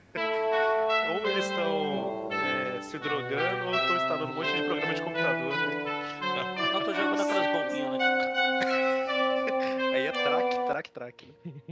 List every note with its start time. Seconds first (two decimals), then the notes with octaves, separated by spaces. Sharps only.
0.16 A3 E4
0.52 F#4
0.88 E5
1.23 G3 C5
1.59 G3
1.94 A2
2.30 G2 A4
3.01 B2 F#4
3.37 G4
3.72 C3 E5
4.43 D3 C5
4.78 E3 A4
5.15 E3 B4
5.49 D3 B4
5.86 A4
6.21 F#3 C5
6.57 E4 D5
6.93 D4 F#4
7.28 G4
7.64 C4
8.00 F#5
8.34 C4 F#5
8.70 E5
9.06 C4 D5
9.42 C4
9.78 C5
10.13 B3 D5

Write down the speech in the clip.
Ou eles estão é, se drogando ou estão instalando um monte de programa de computador, né? Não, tô jogando Nossa, aquelas bombinhas lá de. Aí é track, track, track, né?